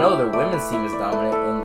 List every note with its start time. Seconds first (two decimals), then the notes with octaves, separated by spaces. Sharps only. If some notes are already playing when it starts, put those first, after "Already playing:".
Already playing: A3 E4 D5 G5
0.14 E5
0.33 A3 D5
0.53 B4
0.73 E4 E5
0.93 D5
1.12 A3 B4
1.32 A4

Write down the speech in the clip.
know their women's team is dominant in